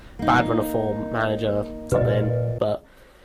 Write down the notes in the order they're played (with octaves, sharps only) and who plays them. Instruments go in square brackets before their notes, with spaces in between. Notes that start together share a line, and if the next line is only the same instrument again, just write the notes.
[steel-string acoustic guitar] A#3 D#4
[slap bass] A#2 [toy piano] B4 D#5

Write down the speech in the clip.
bad run of form, manager, something. But